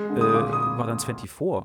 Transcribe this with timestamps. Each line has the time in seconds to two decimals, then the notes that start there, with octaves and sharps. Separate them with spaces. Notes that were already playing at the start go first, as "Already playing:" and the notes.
Already playing: G#3
0.10 D3
0.21 D#6
0.34 A#2 D6
0.53 D#6